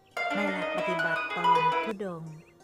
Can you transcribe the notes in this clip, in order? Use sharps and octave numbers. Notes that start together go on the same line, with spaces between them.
F5
D4
D#4
D#5
E4
F#6
D#6
G#4
B5
B4
E4